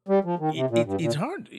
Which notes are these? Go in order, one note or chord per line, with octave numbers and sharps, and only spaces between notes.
G3
F3
D#3
C3
A#2
G2
A#2